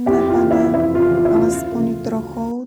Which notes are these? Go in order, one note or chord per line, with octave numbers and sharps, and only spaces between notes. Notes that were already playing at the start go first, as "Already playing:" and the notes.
F2 E4 G4
F4
C#3 E3
E4
F2 E4
F4
C#3 E3
F4
E4
F4
D2
C#3 F3 A3
D2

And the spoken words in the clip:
mne, pane, alespoň trochou